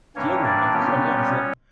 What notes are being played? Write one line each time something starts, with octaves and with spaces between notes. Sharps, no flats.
G2 E3 A#3 C#4 C#5
D4 D5
A#2 G3 B3 C#4 C#5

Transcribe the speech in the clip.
结果呢，舍利尔说